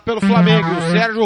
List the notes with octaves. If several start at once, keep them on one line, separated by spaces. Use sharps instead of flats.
G3
F3
E3
E3
F3
E3
F3